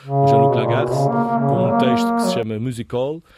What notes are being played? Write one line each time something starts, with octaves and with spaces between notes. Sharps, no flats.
C#3
B2
A#2
B2
C#3
A#3
A#3
C#3
F#3
A#3
A#3
F#3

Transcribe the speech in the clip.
o Jean-Luc Lagarce, com um texto que se chama Musical